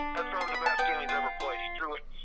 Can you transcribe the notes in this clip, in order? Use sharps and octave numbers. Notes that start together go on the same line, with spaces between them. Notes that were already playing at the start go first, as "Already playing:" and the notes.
Already playing: D4
B3
C6
B3
B5
A5
B3 G5
F4
F4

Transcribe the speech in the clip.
That's probably the best game he's ever played. He threw it.